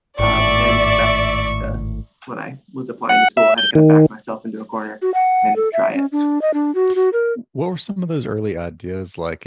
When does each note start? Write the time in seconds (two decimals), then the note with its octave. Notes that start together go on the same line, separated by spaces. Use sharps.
0.19 G#1 A2 D5 E5 C#6
3.09 F#5
3.37 E5
3.58 G6
3.75 D#3
5.02 F#4
5.14 F#5
5.56 A4
5.73 E5
5.94 C#4
6.12 D4
6.42 D#5
6.54 D4
6.75 F#4
6.95 F#4
7.13 A#4